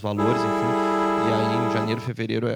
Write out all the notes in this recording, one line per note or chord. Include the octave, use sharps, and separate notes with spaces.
G3 E4 G#4 A4